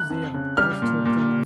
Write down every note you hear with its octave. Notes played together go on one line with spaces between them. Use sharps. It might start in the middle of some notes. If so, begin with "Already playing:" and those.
Already playing: F#6
F2
C#3
G3 F6
A#2
A#2